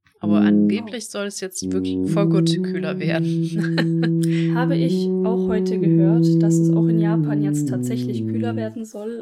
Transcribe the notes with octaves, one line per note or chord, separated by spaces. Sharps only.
G#2
F#2
E3
F#3
E3
E3
F#3
E3
D3
B2
A2